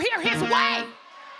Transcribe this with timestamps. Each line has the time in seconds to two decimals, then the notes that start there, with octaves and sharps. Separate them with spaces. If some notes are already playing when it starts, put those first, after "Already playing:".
0.25 A#3
0.34 D#3
0.42 A#3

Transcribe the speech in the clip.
hear his way.